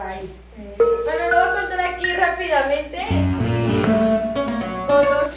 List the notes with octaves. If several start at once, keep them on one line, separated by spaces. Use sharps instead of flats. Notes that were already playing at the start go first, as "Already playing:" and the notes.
A#4
F#6
A#6
F#2
A#2
G2
A3
C#4
A#3
F#3
D4
C#5